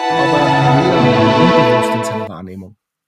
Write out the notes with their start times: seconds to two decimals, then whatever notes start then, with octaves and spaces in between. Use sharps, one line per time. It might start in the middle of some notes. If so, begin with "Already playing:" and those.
Already playing: E4 B4 F#5 A5
0.10 E3
0.36 C#3
0.48 C#3
0.61 C#3
0.75 C#3
0.88 B2 A3 E4 B4
1.00 A2
1.13 A2
1.26 B2